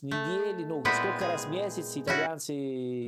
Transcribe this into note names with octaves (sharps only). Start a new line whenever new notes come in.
A3
A#2 G#3 B3 C4 E4 B4
G#4
C#4 E4 F#4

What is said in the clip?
в неделю, ну, сколько раз в месяц итальянцы...